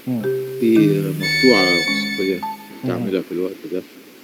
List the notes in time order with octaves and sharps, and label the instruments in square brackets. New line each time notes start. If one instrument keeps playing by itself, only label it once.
[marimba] C3 G4
D#3 D4
[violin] A6 C#7
[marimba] C5 F#5
G#3 C#4
A5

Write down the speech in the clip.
في مقطوعة موسيقية تعملها في الوقت ده.